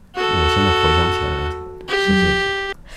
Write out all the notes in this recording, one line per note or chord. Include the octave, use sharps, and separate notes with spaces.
F#4 A4
G4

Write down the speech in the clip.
我现在回想起来的是这些。